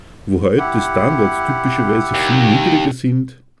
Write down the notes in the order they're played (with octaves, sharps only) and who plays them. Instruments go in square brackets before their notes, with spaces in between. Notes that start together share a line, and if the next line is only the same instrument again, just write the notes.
[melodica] E4 G4 F#5
[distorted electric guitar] D#2